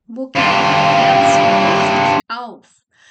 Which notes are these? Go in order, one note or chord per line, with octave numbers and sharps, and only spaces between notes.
G2 F4